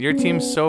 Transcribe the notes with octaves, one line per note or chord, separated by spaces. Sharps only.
C#4
B3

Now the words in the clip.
your team's so